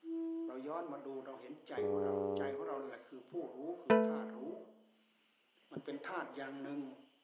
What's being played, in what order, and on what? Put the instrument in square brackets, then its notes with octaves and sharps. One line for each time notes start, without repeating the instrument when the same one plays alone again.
[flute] E4
[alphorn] G2 [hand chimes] G#4
[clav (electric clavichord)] A3 B4